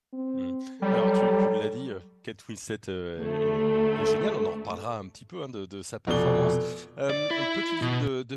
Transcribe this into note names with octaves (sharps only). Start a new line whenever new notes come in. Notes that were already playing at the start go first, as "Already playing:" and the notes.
C4
F#3 G3 A4
D2 A3
F1 B2 D5 G7
D5
E4
B2